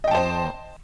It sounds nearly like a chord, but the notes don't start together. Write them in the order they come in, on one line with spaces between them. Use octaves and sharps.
D#5 G5 A5 C5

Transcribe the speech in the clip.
あの